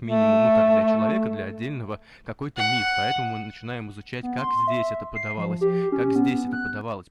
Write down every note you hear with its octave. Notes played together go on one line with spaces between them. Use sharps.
A3
F#5
B3
C6
E5
C7
F3
G4
C#4
B3
F#6